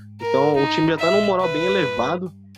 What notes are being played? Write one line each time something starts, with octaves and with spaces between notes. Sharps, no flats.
A#4
D#4
E5
B4